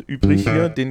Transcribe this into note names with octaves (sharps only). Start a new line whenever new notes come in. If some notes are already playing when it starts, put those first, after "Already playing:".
G2
A2